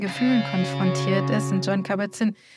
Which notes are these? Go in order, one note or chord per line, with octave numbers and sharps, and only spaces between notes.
C#3 F5
F#4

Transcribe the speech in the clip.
Gefühlen konfrontiert ist. Und John Kabat-Zinn